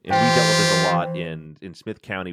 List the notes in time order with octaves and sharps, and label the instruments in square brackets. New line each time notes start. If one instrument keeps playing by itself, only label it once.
[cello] E3 [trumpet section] F4 G4 [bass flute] C5 [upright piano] G5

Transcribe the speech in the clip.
And we dealt with this a lot in in Smith County.